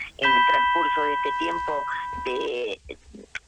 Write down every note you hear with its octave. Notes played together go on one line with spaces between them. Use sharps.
B5 G6 B6 E7 G7